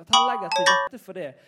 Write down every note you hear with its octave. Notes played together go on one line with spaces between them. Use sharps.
G5 B5 C#6 D#6 F#7
C#5 A5
B5 C#6 D6 G6 A6 A#6